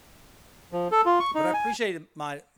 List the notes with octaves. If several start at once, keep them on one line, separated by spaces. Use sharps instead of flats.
F3
A4
F4
C#6
D#4
G#5